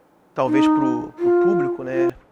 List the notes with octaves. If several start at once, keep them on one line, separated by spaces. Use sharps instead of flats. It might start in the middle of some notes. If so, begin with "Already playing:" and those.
D#4
F4
F4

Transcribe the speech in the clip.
talvez para o público, né,